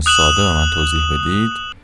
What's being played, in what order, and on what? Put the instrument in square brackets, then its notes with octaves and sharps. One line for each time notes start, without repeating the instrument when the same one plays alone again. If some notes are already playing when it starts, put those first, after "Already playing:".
[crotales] D#6 F#6 E7 F#7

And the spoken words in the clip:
ساده به من توضیح بدید